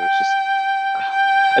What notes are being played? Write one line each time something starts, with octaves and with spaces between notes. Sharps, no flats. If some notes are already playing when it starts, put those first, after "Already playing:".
Already playing: G5
G5